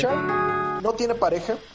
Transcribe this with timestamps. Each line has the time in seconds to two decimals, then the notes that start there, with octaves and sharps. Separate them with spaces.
0.08 D3 F#3 A3 F#4
0.29 G#4
0.49 G#4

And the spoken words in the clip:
champ no tiene pareja.